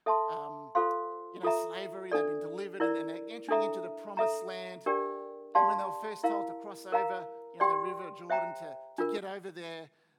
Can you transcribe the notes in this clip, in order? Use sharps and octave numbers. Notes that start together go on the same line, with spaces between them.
A4 E5 A5 C6
F4 A4 C5 F5 C6
F4 A4 E5 A#5
D4 A4 D5
E4 A#4 D5
D4 A4 E5 A#5
A4 E5 A#5
D4 G4 A#4 D5 G5
G4 D5 F5 A5 C6
E4 A#4 F5
A#4 F5 A#5
G4 D5 G5 C6
C5 E5 G5 A#5
D4 F4 A#4